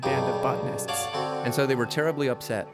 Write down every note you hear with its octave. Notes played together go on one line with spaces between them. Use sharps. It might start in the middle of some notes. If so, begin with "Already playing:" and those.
B1 G2 C#3 G3 D#4
C#5 D5 F5 F#5 A5 D6
D3 C4 F#4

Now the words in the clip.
band of botanists. And so they were terribly upset